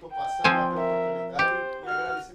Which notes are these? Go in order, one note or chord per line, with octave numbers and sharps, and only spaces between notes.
G5
F3 C4 G#5
A#4 E5
G4 C5
F#4 F6